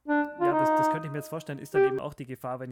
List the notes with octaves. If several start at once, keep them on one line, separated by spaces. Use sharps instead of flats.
D4
F4
D#4
G4